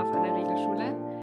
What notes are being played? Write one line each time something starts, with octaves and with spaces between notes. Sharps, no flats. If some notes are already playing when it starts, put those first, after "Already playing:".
Already playing: A2 A3 G4 A4
F3 D4
F3
A#2